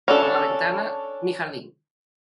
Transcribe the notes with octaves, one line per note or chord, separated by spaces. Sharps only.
C#4 D4 A4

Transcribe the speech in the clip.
por la ventana mi jardín.